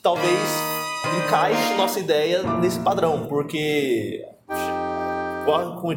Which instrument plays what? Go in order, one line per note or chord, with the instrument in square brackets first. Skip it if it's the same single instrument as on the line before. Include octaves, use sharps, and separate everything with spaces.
[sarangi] D#3 [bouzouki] A#3 [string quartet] B5 D#6
[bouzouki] D#3 C5 [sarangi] D4
[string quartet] A#3 D#4 F4
[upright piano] F1 A#2 F3 E4 F4 D6
[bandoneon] F2 D#4 G4 G5